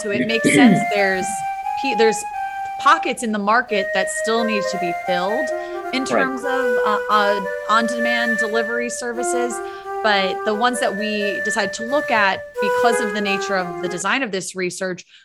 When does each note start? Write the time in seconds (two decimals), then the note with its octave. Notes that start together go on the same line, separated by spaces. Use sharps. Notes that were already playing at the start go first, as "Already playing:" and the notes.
Already playing: D#5
0.28 D5
0.62 F5
0.96 G5
1.64 G#5
2.32 G5
3.69 D#5
4.36 C5
4.63 D#5
4.72 F5
5.05 G5
5.27 D#5
5.50 F4
5.73 G4
5.83 F4
5.94 G4
6.42 B4
7.10 B4
7.43 D5
9.14 F4
9.49 G4
9.83 G4
10.52 B4
10.73 D5
10.96 D#5
11.19 D5
11.87 D5
12.56 B4
12.90 G#4
13.24 G4
13.58 F4
13.83 G#4